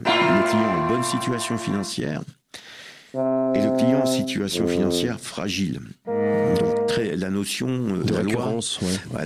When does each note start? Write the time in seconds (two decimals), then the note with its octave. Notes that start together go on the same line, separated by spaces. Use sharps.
0.05 A2 E4 F4
3.15 C3
4.52 F2
6.08 G#2 A#3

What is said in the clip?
le client en bonne situation financière et le client en situation financière fragile. Donc très la notion euh, de la loi, ouais.